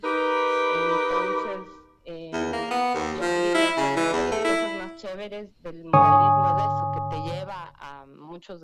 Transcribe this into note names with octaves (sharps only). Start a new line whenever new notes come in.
D#4 G4 A#4 B4
E2
A#3
B3
D#2
F3
E4
C#3
E3
E2
A3
E4
G#2 D3 C#5 G#5 C#6 D#6